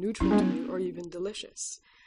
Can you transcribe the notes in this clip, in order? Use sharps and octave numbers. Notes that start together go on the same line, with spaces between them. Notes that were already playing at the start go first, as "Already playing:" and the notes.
F#3 C#4 E4
G#3 B3 D4
F#3